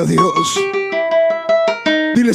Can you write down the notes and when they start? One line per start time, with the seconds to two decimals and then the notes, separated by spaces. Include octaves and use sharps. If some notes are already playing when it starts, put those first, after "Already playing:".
0.18 C#6
0.36 C#6
0.56 G4
0.73 G4
0.92 E4
1.11 E4
1.30 E5
1.49 E5
1.68 A#4
1.86 D#4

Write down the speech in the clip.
a Dios. Dile,